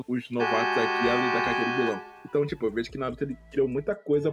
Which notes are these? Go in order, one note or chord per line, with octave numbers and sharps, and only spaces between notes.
G#3 F#4 G4 G#5 A5 G6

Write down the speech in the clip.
os novatos aqui a lidar com aquele vilão. Então, tipo, eu vejo que Naruto ele criou muita coisa.